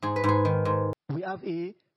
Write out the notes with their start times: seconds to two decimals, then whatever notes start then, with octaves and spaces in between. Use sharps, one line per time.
0.02 G#2 G#4
0.16 B4
0.24 G#2 G#4
0.45 D#3
0.65 G#2